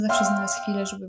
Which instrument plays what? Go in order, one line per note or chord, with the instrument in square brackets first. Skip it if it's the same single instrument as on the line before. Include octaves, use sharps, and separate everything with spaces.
[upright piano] E5 F5 G5 C6 E6 F6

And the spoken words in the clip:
zawsze znalazł chwilę, żeby